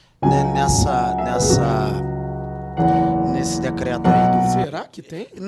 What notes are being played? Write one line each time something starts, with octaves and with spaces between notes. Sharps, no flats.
C#2 C#3 F#3 G#5
G#5
F#5
E5
B4
G#4
C#2 C#3 F#3 F#4
F#1 E2 E3 F#5
B1 B2 F#3 F#5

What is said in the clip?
nessa, nessa, nesse decreto aí do. do- Será que tem?